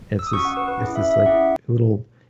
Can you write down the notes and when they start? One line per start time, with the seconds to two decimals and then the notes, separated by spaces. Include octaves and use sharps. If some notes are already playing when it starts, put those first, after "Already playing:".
0.19 E6
0.27 D#6
0.33 C#4 F#4 C#6
0.45 F#5
0.57 B4
0.68 B4
0.80 C#4 E4 G#4
0.96 E5
1.11 E5
1.26 C#4 E4 G#4 F#5